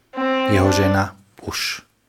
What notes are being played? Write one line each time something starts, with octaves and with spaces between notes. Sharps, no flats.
C4
D4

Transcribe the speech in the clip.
jeho žena už